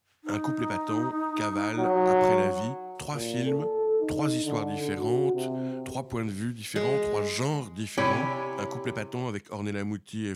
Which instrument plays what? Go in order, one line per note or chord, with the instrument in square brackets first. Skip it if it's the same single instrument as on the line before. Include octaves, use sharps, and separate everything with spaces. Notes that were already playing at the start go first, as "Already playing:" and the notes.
[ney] D#4
[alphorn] F#3
[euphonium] A#2
A4
D#4
D3
F#4
C3
[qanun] G#3
[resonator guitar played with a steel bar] C3 E4 G4 C#5 G#5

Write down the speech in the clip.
Un couple épatant, Cavale, Après la vie, trois films, trois histoires différentes, trois points de vue différents, trois genres différents, un couple épatant avec Ornella Mouti et